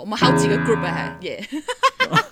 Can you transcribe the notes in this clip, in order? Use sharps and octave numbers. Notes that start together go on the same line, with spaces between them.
E2 C#3